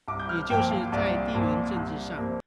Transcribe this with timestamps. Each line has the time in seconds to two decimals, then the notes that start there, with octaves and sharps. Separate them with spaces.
0.08 C2 D6
0.19 G6
0.29 F6
0.50 A#2 F3 A#3 G5
0.71 F5
0.92 C2 D5
1.34 A#2 F3 A#3
1.77 C2
2.17 C3 F3 A#3